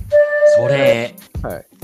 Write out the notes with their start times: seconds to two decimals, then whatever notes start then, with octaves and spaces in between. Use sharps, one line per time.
0.11 D5
0.61 C#5